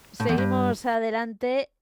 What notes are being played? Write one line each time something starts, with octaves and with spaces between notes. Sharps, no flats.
A2
E2
G2